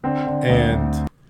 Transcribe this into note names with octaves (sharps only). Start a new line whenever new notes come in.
D3 C4
D3
D2
D2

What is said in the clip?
and